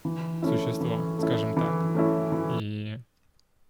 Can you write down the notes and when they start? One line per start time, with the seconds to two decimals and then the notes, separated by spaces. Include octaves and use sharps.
0.05 E3
0.42 A3 C#4 E4
0.81 E3
1.18 A3 C#4 E4
1.57 E3
1.94 A3 C#4 E4
2.32 E3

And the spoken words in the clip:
существо, скажем так. И